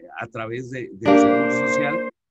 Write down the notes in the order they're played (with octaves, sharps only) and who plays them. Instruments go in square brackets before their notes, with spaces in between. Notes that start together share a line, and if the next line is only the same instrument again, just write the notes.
[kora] A#3 D4 [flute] G4
[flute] C5